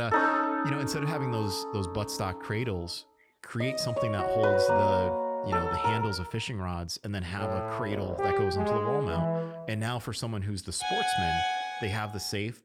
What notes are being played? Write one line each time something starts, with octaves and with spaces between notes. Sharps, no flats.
C#4 D#4 A4
D#5
C#5
F#4
B4
A#3
A4
A#4
A2
G#1
G4
G#3
E3
F#5 G#5